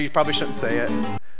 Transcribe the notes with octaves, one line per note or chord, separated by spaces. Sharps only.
G3 D4
G#3
F#3
D4
G#3 A3 B3
G#2 C4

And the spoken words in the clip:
You probably shouldn't say it.